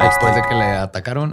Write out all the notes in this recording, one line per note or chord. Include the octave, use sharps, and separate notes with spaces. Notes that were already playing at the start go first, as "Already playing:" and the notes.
C#5 F#5 G#5 B5 D#6 B6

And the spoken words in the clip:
Después de que le atacaron.